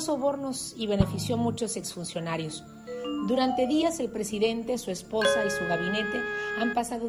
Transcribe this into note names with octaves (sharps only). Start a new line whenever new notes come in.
G#2 D#3 F#3 A#3
B4
D4
C6
G5
F#5
D#5
E5
G#4 C#5 C6 G6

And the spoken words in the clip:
sobornos y benefició a muchos exfuncionarios. Durante días el presidente, su esposa y su gabinete han pasado